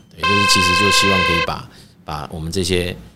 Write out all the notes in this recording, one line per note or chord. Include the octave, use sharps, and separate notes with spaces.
B4 C5